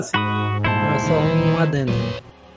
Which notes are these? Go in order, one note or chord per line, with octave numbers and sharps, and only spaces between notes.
G#2 F#4 B5 D#6
D2 A#2 G3 E4 C5 A5
D#3
D1 A#2 F#3 G3 B4 C#5